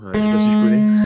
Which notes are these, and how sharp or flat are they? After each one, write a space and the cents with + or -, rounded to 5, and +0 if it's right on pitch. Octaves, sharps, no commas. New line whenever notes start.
G#3 +35